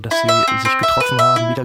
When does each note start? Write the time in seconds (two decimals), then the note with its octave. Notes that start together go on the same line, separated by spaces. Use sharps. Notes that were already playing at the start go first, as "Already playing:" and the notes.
0.11 E4
0.29 E5
0.48 C4
0.65 C4
0.83 E5
1.00 B4
1.19 E5
1.36 E4